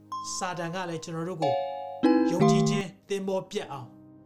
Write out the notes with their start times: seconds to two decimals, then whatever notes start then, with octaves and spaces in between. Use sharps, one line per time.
0.12 C6
1.42 C#5 F5 F#5 G#5
2.03 C4 D#4 E4 B4 G#5
2.40 D#3 A3 G4 F5 C6